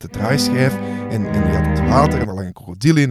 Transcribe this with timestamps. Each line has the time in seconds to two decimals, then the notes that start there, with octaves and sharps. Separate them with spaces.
0.13 G#2 G3 B3
1.23 D#2 D#3 G3 G#3
1.79 B3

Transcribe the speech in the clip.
de draaischijf. En, en je had dat water en daar lag een krokodil in.